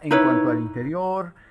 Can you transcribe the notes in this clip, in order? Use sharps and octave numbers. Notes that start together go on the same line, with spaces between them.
D#4 E4 B4 C#5